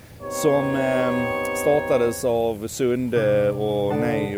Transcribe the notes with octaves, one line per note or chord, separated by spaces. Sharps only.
B3 C4 D#4 G4 C#5
C3 D4 G#6
D3 D#5 F#5 A5